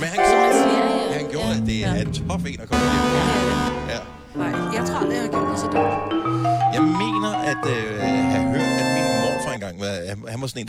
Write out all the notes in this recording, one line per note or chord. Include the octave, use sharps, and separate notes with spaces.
F4 G4 C5 D5 E5 F#5
F#3 A3 A#3 C4 C#4
A2
A#1
D#2
F2
D2 B3
B2 D3
F3 D6 G6
F2
D3 G3
F1 G2 C#6
G#1 D4 A#4 G5 G#5 E7
E4
B2
F5
G5
D#4
B5
C#6
F#5
G#6
A#2
C3 F#3 A#3 F5
D#2 C5 A5